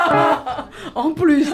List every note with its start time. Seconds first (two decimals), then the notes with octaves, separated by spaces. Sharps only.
0.08 E5
0.11 D4
0.13 G#4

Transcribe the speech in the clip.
en plus.